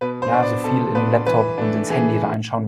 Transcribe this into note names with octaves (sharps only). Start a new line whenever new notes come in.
B2 B4
C5
B3 D4
D5
B2 A4
B3 D4 B4
E3 B4
A3 D4
E3 G#4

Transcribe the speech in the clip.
ja so viel in den Laptop und ins Handy reinschauen?